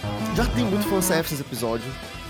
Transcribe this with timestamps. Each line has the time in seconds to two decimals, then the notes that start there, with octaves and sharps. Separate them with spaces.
0.03 G#2
0.21 A3
0.38 G1
0.53 A2
0.72 G#3
0.85 E4
1.02 F#3